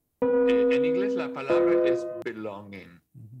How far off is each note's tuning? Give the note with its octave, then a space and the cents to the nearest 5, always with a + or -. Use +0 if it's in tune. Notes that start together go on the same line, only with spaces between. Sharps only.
C4 +0 B4 -25
F4 +0 B4 +45 D#5 +0